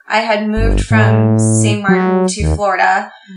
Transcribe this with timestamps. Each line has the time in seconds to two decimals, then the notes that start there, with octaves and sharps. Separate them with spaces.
0.57 G1
0.91 A2
1.89 F#3
2.40 D#2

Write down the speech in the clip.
I had moved from St. Martin to Florida.